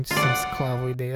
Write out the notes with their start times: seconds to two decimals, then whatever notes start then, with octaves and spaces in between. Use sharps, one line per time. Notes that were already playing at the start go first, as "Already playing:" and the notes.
0.11 F4
0.17 D5
0.22 F#5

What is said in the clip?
ți simți sclavul ideii.